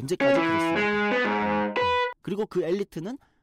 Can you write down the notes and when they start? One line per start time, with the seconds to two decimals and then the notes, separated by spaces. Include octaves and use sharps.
0.21 C#4
0.37 E3
0.76 G#3
1.12 B3
1.25 G#2
1.77 B4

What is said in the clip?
현재까지 그렇습니다. 어. 음. 그리고 그 엘리트는